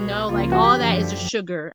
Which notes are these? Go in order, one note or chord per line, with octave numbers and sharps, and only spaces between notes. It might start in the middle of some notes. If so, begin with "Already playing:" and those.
Already playing: C2 B2 G#3
C#2 C#3 F3 A#3 F4
F4
F#4
G4
F#2 D3 F3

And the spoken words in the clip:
know like all that is just sugar.